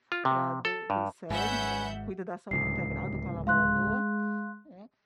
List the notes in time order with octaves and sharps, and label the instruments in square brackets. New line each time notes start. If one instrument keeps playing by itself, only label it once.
[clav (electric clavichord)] F4
C3
A4
G2
[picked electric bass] G#1 G#2 [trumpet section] C#4 B4 G#5 [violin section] E5 F#5 G6
[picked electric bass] D1 C#2 [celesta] C7
[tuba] G#3 [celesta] F5 C6 F#6